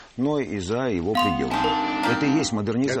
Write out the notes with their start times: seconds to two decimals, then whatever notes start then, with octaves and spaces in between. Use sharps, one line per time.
1.15 B3 F5 C6 F7
1.51 G#3 C4 D4 D#4 G4 F5 A5
1.64 A#4
2.03 A#3 G4